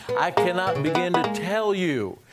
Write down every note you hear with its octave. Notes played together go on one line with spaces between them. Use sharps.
B3
G#3 A#3
E3
C#3
E3
B3
B3
G#3 A#3